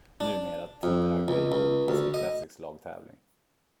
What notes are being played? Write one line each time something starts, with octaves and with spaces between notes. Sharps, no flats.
D4
F2
C#2
C#2
D2
D#5